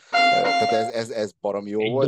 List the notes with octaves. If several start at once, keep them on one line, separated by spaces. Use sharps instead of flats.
F5
F5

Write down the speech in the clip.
Tehát ez, ez, ez barom jó egy volt.